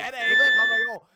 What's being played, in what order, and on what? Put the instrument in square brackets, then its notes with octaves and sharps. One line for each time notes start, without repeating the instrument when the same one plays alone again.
[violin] A6